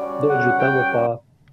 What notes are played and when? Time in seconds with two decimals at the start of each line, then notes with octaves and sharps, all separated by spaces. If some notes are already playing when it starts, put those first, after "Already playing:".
Already playing: G3 C#4 F#4 D5
0.29 F#5
0.58 G5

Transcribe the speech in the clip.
dođu tamo pa